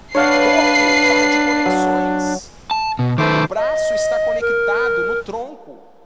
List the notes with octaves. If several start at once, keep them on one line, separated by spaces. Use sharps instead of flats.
D4 B4 C#5 F5 F#5 C7
F#3
A5
B2
D#3 A3 B4 C5 D6
D#5
A#4